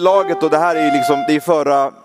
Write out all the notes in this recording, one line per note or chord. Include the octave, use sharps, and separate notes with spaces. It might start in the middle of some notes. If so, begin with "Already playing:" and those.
G4
F5